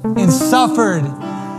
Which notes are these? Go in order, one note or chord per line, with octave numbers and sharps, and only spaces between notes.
A3
A#3
C4
D#4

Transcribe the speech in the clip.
and suffered